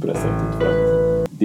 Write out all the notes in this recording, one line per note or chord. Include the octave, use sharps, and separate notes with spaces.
A1
B4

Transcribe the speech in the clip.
på det sättet. För att det